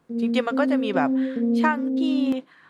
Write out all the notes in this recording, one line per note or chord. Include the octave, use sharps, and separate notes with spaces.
A#3
C4
C4
A#3
C4